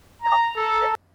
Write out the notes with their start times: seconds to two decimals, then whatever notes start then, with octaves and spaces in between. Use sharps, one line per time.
0.22 A#5
0.56 A4